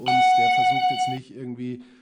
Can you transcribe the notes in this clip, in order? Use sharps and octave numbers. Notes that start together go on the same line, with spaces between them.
F#5